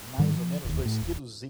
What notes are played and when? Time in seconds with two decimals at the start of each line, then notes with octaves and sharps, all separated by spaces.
0.18 G#2 D#3 G3
0.34 F3
0.64 E1 D#2
0.85 A2
1.01 D#1